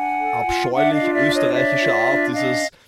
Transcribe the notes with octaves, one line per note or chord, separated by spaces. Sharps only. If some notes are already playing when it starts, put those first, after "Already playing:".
Already playing: D4 F#5 G#5
A4
F4
D4 E5 F#5
D#5 F5
F4
D5 E5
D4
C#5 D#5
C#5 D5 E5
F4
D4
C#4 D#5 F5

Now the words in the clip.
abscheulich österreichische Art, dieses